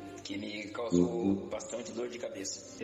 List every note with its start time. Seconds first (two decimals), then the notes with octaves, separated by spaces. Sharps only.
0.92 F2
1.23 G2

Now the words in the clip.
que me causou bastante dor de cabeça.